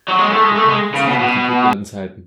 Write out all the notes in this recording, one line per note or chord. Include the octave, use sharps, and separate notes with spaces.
F#3
G#3
A3
G#3
A3
G#3
C#3
B2
B2